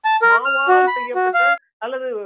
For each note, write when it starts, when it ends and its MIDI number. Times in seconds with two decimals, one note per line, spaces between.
0.05 0.16 81
0.22 0.36 70
0.45 0.67 89
0.68 0.85 66
0.87 1.05 83
1.15 1.28 66
1.34 1.53 77